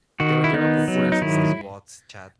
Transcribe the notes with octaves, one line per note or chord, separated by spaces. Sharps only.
D#3 F#4
E4
B3 D#4
F#3
D#4
D#3 E4